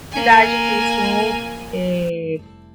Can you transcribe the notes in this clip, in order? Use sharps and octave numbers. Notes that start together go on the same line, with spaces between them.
A#3 G#5